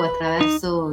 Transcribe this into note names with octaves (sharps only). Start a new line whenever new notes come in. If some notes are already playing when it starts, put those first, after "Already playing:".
Already playing: B4
D#4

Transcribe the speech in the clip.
attraverso